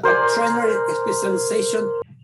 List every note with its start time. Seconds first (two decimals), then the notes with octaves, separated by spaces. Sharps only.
0.03 A#4 C5 D5 G#5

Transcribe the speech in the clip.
a trainer specialization